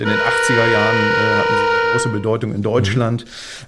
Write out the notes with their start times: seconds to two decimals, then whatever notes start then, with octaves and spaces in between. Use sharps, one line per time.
0.05 A#4 B4